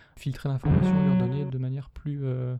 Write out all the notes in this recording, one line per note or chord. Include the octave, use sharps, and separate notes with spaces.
D3
F2
G3
F#3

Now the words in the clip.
filtrer l'information et lui redonner de manière plus